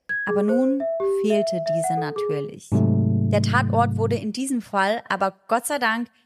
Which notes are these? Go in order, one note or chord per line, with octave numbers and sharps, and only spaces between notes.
G#6
G#4
C5
E5
G4
E5
E5
F#5
A4
G#4
G#2 C3 F#3 A3